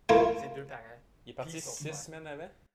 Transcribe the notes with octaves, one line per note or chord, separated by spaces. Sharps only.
A3 E4 F4 A#4